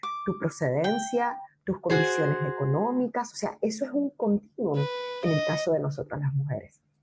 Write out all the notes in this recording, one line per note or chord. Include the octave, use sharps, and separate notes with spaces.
D6
G5
F#4 G#4 C5
B4
D#5